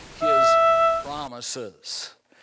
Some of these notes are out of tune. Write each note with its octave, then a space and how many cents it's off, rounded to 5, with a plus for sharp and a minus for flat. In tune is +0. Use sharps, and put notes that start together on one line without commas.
E5 +5